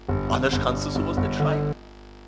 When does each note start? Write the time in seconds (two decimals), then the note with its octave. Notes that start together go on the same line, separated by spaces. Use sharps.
0.09 G1
0.30 G1
0.53 G1
0.75 D4
0.95 G1
1.17 G1
1.40 D3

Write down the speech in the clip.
Anders kannst du sowas nicht schreiben.